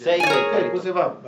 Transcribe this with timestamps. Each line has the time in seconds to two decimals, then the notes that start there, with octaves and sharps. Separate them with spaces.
0.20 G#5
0.23 D5
0.27 C#5
0.30 A#4
0.33 G#4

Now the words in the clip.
Seis el Ok, palito. puse Vav.